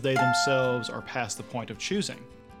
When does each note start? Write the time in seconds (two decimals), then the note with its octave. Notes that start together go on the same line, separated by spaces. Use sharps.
0.16 F5 A5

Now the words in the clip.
they themselves are past the point of choosing.